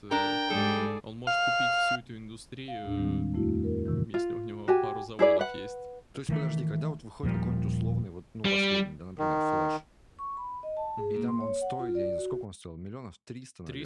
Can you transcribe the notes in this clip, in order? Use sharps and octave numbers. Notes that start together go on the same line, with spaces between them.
D4 A#4 G5 A#5
G#2 G3 G#4 A4 D5
F5
F5
D#2 A2 D4
D#3 G3 G#3 C4
F2 A3 E4 F#4
A#4
A2 C3 D#3 E3
F4
F#4 G4 G#5
E4 G#4 B4 D5
B4 F#5
D#3 E3 A3
D#1 A#2 F3 G3
G3
D#3
C#6
B5
D#5
A5
G#4
A#3
C6
C#5
F#5
F4
D5
F#4